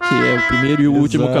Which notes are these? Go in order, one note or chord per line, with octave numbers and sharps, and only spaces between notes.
F4
E4
E4
E4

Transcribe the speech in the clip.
Que é o primeiro e o último Exato.